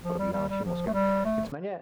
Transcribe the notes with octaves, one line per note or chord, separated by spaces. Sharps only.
F3
G3
G3
G3
F3
A3
G3
A3